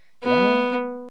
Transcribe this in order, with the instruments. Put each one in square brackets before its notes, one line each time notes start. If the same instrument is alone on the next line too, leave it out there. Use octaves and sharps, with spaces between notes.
[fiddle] B3